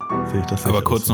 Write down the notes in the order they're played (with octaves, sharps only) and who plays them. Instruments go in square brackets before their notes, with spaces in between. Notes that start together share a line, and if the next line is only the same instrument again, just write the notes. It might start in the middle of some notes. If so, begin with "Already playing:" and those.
[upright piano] D6
E2 B2 G3 B3 C#6